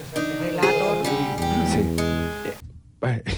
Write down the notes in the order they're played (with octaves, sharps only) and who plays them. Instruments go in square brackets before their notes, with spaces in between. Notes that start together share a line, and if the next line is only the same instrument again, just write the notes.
[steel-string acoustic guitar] D4 D#4
[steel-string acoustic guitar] F4 C5 [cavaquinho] G#4
[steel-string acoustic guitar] G2 D3 G3
[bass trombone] E2 [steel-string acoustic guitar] G3 G4
[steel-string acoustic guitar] G#3